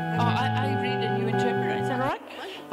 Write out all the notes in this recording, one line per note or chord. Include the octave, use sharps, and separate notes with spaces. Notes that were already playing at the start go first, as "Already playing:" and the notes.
Already playing: E3 F#5 G#5
A2
A2
G3
B2
G3
G3 F#5 G#5
B2
B2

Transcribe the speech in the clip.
Oh, I, I read and you interpret. Is that all right?